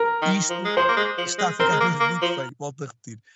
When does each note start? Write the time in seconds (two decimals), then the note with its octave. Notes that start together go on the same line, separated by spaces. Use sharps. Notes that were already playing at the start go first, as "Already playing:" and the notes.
Already playing: A#4
0.22 D#3
0.49 F3
0.65 G#3
0.77 F3 C5
0.89 A#3
0.97 G#3
1.18 F3
1.39 G#3
1.60 C4 A#4
1.71 G#3
1.80 A#3
2.00 A#3
2.22 F3